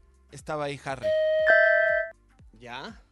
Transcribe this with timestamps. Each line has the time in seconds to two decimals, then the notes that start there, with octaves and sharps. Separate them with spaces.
1.02 D#5
1.47 E5 G6 A6